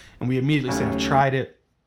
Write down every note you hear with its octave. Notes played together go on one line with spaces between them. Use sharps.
D#2 C#3 F#3 A3 C#4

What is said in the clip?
and we immediately say I've tried it